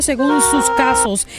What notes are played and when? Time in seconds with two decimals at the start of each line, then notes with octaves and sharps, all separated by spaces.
0.19 C5
0.29 F#4 A#4
0.52 C4
0.76 C4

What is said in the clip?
Según sus casos.